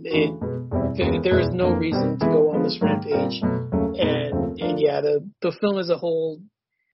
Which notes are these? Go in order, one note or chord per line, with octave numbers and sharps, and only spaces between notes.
C#3 E3 A3 D4 F#4
B2 G#3 B3
E2 B2 G3 C4 E4
D#2 C#3 E3 G#3 B3
E2 B2 G#3 B3 E4
F2 D3 F3 A#3
B2 G3 C4
E3 G#3 B3 E4
D3 F3 G#3 B3
G#2 D#3 F#3 A#3
A#2 G3 C4 F4 A#4
B2 F#3 A3
D#2 C#3 F#3 A3 C#4
B2 G#3 C4 D#4
D#2 C#3 F3 A3 C4
F3 A3 D4 F4 A#4